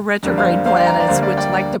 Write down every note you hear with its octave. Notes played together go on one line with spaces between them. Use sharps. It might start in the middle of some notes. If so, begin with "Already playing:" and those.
F2 D3 G3 A#3 D4
C5 F5
C5
C5 F5
D5 G5
F5 A#5
D5
D2 D3 G3 A#3 C5 F5
D5
D5 G5